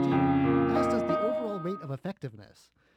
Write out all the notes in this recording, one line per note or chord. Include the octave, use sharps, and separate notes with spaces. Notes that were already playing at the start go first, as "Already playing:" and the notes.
Already playing: C#3 F3
F2
A#2
D#4
D#4